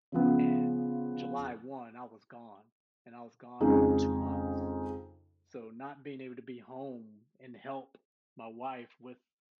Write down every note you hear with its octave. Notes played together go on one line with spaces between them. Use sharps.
C#3 F3 B3
F2 C#3 G#3 D#4 G#4